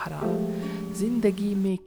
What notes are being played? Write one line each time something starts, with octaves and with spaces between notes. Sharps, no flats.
F3 G#3 A3 G4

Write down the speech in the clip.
ہرا۔ زندگی میں